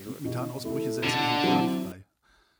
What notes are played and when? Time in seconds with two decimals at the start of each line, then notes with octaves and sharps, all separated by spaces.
0.25 B2
0.64 A3 E4 A4
1.04 B2 D3
1.44 F#3 C4 E4